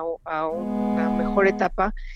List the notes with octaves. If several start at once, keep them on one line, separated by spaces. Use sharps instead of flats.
G#3 B3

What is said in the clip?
a, una mejor etapa